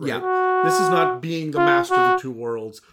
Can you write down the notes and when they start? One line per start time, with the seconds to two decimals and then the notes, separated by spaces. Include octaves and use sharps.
0.19 F#4
1.57 F4
1.91 F#4